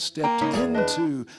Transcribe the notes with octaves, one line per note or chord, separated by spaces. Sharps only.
A#3 G5 A#5
C#3 C#4 D#4
E2 G#4 D5
D4 B4 D#5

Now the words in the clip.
stepped into